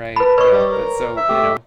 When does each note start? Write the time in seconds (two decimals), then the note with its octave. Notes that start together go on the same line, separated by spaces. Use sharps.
0.16 B4 A5 B5
0.38 B4 C#5 D#5 C#6
0.52 G3
0.71 A#4
1.17 E5
1.29 A3 G4